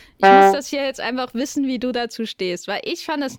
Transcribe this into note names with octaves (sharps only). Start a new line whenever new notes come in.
G3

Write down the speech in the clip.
ich muss das hier jetzt einfach wissen, wie du dazu stehst, weil ich fand das